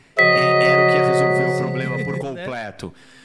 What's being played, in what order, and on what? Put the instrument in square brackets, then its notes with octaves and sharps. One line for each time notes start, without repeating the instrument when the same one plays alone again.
[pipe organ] C#3 F3 [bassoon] F#3 [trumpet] D#5 [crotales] B6